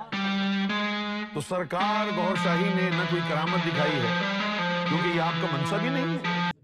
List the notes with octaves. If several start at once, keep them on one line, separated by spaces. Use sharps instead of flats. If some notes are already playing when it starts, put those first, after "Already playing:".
G3
G#3
G#3
F3
E3
F3
E3
F3
E3
F3
G3
G#3
F3
F3
E3
F3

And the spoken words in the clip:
تو سرکار گور شاہی نے نہ کوئی کرامت دکھائی ہے، کیونکہ یہ آپ کا منصب ہی نہیں ہے۔